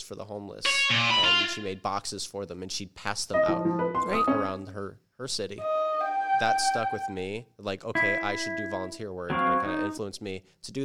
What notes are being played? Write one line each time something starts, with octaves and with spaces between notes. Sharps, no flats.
C#5
A#2
B5
F4
D#5
F3
F3
B4
C6
D#6
C#4
D#5
G5
E4
F#3 C4 C#5 F5
D#4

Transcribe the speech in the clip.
for the homeless and she made boxes for them and she'd pass them out Right. like, around her her city. That stuck with me. Like, okay, I should do volunteer work, and it kind of influenced me to do